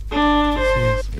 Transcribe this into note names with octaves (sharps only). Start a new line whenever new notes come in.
D4
C5